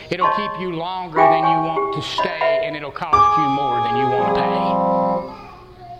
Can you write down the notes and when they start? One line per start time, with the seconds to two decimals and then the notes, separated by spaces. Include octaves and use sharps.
0.21 C#5 D#5 A5 C6 C#6
1.16 F4 G4 E5 G5 G#5 D6
1.43 C#5 G#5 C#6
1.77 G4
2.18 C#5 D#5 B5
2.41 B4 E5 F#5 B5
3.13 G#4 D6
4.16 F3 G3 C4